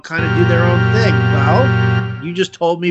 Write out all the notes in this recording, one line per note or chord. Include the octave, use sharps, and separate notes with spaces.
F#2 A#2 G4 F6